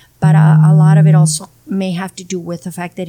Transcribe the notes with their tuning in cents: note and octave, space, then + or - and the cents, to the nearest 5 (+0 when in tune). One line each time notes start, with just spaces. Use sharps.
D#3 -5